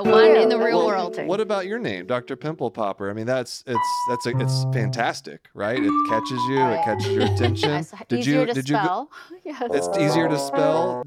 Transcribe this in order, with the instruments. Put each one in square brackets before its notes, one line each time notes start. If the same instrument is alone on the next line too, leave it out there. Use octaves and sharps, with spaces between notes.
[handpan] A3 [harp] F#4 D5 E5
[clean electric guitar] B5
C3
[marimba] A6
D4
D6
B5
C#6
B5
A5
G#5
G#2
G4
G2
E4
[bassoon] F2
G3
B2
C#3
C#4
B2